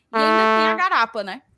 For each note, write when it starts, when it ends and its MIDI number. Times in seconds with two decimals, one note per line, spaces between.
0.14 0.74 57